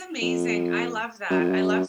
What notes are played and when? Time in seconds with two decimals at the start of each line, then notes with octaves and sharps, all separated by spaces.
0.22 F2
1.30 F#2
1.40 F2
1.50 F#2